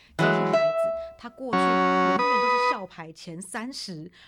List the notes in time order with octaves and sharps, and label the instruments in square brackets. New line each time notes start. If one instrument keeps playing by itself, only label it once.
[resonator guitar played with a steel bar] E3 F#3 G#3
E5
[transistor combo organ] F#3 C#4
B4 D#6